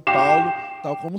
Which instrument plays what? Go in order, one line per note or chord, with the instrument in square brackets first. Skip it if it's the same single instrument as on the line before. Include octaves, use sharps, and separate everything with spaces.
[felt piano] G5 D6 C7 E7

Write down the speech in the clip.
Paulo tal como